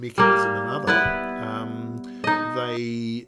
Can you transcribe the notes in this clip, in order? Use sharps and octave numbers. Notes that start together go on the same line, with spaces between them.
G3 A#3
B3 E4 B4
D#4 D#5